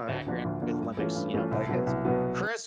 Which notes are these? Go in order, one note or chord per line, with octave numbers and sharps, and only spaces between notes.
D2
D3 F3 A#3 D4
D2
D3 F3 A#3 D4
G2
E3 A3 C#4 F4
G2
E3 A3 C#4 F4
C2
B2 F#3 B3
C2
B2 F#3 B3